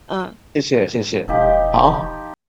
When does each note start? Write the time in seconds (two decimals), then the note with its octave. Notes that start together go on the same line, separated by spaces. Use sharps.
1.28 E1 F3 D#4 G4